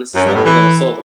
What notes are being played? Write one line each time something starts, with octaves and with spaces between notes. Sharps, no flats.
F#2
G2
A2
E3